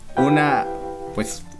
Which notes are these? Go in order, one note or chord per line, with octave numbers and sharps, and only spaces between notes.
E4 G4 B4 F5 G5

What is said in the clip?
una, pues,